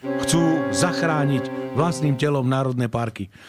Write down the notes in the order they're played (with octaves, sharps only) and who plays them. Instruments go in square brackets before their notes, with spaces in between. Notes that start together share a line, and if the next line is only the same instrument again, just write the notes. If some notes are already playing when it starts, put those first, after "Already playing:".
[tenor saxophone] C3 [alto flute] C#4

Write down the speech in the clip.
chcú zachrániť vlastným telom národné parky.